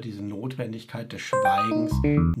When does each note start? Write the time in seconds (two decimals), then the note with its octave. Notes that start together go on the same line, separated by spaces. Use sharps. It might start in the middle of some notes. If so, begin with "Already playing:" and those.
1.33 C5
1.45 G5
1.58 D#6
1.71 D#4
1.91 C2
2.04 D3
2.17 E2